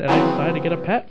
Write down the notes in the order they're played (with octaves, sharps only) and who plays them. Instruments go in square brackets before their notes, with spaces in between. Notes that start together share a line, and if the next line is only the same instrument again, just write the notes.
[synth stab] C#3 E3 F#3 B3 C4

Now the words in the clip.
and I decided to get a pet